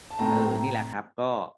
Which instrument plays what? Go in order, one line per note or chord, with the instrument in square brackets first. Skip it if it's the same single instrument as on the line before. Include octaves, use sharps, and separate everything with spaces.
[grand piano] A5
A2 A3 C4 A#5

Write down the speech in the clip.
เออนี่แหละครับ ก็